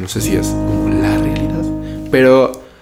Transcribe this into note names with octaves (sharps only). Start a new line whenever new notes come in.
G#1 D#3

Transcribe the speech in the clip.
no sé si es como la realidad, pero...